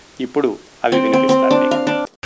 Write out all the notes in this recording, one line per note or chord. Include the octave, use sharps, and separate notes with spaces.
C4
C4
C4
D4
F5
D4